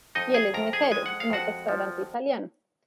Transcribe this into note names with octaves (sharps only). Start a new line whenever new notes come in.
F2 D#4 D#5
G#4 G#5
F2 A#4 A#5
G#4 G#5
G#3 G#5
F#5
F5
F2 F#4 F#5
F3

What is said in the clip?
y él es mesero en un restaurante italiano.